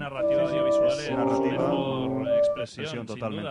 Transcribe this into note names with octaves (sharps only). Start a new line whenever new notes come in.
G2 E4 D5
C3 C#4 G4 A#4
C#3 E3 F3 C#4 D4
A2 C3
D5